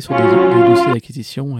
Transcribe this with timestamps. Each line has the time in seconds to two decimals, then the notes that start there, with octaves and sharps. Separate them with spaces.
0.11 F#3 C#4 F4
0.45 F4